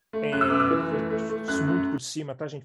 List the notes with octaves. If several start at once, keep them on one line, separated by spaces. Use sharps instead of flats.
A3
F#2 F#6
E6
F#2 D6
E6
E3
A3
A3
A3
F#2 F#6
F#2